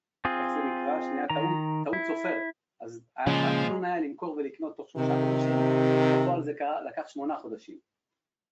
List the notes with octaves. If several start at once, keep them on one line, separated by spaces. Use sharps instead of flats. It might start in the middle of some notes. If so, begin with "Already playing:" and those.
C4 F4 G#4
D#3 A#5
E4
A#2 C#3 F3 G#3 C#4
C3 D#3